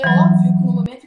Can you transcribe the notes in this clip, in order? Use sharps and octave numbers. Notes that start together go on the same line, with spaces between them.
E3 F#3